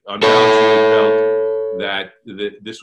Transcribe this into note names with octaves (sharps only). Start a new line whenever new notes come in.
A4 C#5